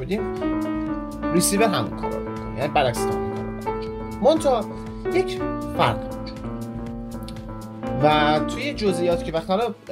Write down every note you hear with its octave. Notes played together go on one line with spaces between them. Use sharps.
A2 F#4
D#4
A2
D#4
A2 D4
A2 D4
A2 D4
A2
A4
A2
A2
A2 G4
A2
A2 A4
A2
A2
A2
A#2 F#4
A#2 D4
A2 C4
A2
A#2
A#2
A2
A2
A#2 C4
D4
A#2 D#4
D4
A#2
A#2 C4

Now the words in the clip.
میدیم ریسیور همون کارا رو بکنه. یعنی برعکس تمام کارا رو انجام میده منتها یک فرق وجود و توی جزئیات که وقت حالا